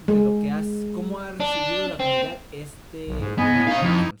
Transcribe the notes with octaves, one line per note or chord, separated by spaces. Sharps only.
G#3
D4
C4
B1
G#2
G#2 B3 D#5 G#5 B5
A2
D4 D#4 F5
F2 E4